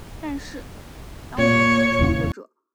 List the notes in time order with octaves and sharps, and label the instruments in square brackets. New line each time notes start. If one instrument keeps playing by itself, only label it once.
[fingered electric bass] A#2 [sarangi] C#5
[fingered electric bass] D#1 E2 C#3